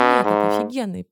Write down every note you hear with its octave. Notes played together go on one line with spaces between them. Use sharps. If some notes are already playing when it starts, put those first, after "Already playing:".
Already playing: B2
G#2